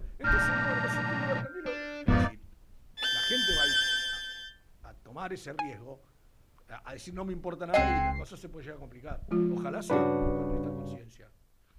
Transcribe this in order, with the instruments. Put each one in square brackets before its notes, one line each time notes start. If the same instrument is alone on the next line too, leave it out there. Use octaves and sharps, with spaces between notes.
[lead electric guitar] B1 A2 [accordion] D4 A#5 [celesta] F6 G6
[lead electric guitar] D4
[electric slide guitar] F2 G#2 B3 [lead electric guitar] F3 [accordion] A#3 D#4 D5
[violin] G6 A6
[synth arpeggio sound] G#5
[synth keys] C#2 C7 [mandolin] C4 F#5 G#5 [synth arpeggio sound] D#5
[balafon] F3 G#3 F4
[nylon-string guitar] G2 C#3 F#4 [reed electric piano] D4 B4